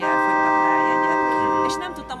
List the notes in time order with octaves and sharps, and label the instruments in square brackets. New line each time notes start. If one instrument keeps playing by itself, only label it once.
[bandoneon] D#4 G4 C5